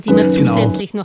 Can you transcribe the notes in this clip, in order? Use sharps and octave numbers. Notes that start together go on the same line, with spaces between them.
F#1 F#2 D#3 B4